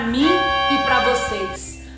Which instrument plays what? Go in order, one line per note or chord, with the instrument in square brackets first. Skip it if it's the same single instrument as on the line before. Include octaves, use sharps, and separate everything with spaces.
[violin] C#5 G5